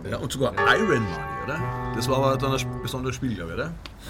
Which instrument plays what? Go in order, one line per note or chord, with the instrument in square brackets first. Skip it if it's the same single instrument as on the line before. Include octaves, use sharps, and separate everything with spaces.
[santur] G4 A4 C#5
[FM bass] B2